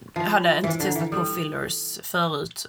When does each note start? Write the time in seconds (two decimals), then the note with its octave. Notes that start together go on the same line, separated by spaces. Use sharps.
0.16 F3 F4
0.40 F4
0.64 E3 C5
0.80 D3
0.88 E4
0.95 E3
1.12 G3 A4